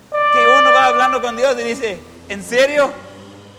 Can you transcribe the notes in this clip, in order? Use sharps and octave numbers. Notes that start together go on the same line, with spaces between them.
D5
D5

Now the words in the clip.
Que uno va hablando con Dios y dice, ¿en serio?